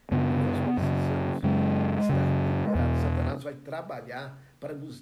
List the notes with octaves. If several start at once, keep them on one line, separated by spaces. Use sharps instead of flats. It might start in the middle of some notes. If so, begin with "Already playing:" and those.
F#2 C#3 B3
F#2 C#3
F#2 C#3 G#3
F#2 C#3
E2 B2